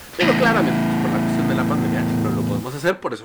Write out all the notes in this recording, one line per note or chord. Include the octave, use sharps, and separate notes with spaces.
E2 A2